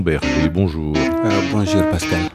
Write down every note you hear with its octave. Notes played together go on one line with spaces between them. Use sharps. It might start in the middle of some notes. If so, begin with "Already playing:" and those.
C3 D4
C3 E4
C#3
D#4
D#3